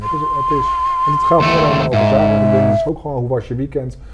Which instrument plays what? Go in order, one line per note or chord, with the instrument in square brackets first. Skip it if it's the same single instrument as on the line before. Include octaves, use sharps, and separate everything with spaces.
[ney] C6
[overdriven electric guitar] D#2 A3
[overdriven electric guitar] G#2 [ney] E5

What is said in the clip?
Het is, het is, want het gaat niet alleen maar over zakelijke dingen. Het is ook gewoon hoe was je weekend?